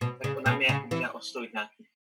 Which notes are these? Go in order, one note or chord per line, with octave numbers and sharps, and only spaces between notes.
B2
C#3
B2
C#3
E3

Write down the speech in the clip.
tak ona mě jako měla oslovit nějakým